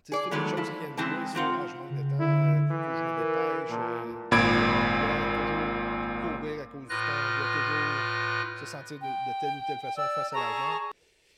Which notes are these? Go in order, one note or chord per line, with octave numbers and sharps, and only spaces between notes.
G#4 D5
D#3 F#3 G#3 A3 B3
F3 E4
E3 G#3 C4 G5 A5
G#2 C4 F4 F#5
C#3
D3 E4
E3 B6
A#4
A#2 A5
G#1 A#2 B5 G#6 D7
A2 F4 B4 F6 F#6 A#6
G5
D5 E6
G#4 A5 A#5 C#6